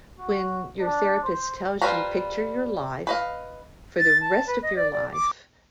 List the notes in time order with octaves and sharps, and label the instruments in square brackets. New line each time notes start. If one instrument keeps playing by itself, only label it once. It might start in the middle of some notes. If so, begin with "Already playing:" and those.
[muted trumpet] F#4
D4
C5
[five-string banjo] F3 G3 B4 F5 A#5
B4 D#5 F5
[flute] A6
A5
B4
D#5
D5
D5
D6